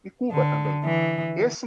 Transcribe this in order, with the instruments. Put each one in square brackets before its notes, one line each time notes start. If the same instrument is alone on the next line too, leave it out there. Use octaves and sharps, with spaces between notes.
[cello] D3
E3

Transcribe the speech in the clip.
e Cuba também, esse